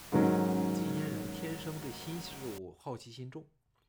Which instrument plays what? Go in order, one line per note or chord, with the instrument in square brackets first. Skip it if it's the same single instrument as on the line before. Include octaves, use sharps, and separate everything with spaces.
[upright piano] G#2 D#3 F#3 C#4